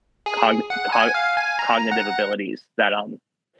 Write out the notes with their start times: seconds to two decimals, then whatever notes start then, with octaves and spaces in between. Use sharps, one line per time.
0.26 G#4
0.70 F#5
0.92 G#5
1.14 F5
1.37 G#5
1.59 A#5
1.91 F#5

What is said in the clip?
cog, cog cognitive abilities that um